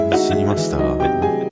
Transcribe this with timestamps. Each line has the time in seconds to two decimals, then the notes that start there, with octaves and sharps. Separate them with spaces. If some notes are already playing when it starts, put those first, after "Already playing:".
Already playing: G#3 E4 E5
0.13 D#4 F#4 F#5
0.35 G#3
0.57 E3
0.79 F#3 D#4 D#5
1.00 C3 G4 G5
1.22 F#3 G#4 G#5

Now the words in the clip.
死にましたが。